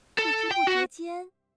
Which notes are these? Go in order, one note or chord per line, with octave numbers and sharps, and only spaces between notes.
A4
G5
F#4